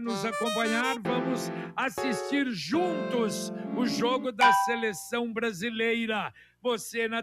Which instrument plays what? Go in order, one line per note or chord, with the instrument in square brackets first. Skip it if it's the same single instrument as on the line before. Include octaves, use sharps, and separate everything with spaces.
[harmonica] G3
D5
D#5
D4
A#4
[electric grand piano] E3 F3 A3 C4 G4 B4
F#4 G#4 A4 C#5 G#5
[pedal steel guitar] F3 G3 A3 [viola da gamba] C5
[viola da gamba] G#3 C#4 D4
[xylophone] G5 B5 G6